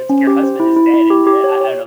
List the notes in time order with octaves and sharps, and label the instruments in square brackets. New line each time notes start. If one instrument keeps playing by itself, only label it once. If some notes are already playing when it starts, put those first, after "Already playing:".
Already playing: [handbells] C5
C#4
G4
C5
E4
E4
E4
G4
G4
C#5
C#5